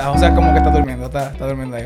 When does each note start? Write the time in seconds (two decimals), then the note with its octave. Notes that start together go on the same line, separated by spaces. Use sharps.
0.13 C#2 B2 F#3 C#4 E4 F#5
0.42 F#5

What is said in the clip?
José es como que está durmiendo, está, está durmiendo ahí.